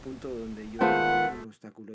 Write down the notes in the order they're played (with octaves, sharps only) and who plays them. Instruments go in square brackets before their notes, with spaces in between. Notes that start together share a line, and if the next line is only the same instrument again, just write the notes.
[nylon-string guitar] D#3 B3 F4 [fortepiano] G#3 A3 C5 [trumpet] F#5